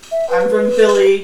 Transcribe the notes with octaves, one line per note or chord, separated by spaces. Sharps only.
E5
B4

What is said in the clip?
I'm from Philly.